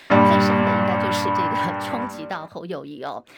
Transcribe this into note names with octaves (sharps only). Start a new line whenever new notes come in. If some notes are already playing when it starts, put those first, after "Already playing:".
G2 A#2 G3